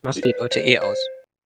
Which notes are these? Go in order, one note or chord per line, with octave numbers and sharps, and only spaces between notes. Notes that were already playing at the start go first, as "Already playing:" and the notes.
B4
C5
C5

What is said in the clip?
Machen die Leute eh aus.